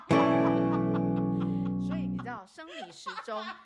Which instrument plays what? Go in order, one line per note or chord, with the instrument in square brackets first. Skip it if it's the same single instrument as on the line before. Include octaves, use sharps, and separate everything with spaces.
[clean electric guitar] B1 C#4 D5 [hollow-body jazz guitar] E3 A3